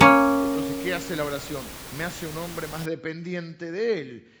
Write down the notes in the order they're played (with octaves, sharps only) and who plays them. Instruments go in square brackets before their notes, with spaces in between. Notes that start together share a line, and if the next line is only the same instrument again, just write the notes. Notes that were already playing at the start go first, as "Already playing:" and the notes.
[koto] A#3 C#4 C#5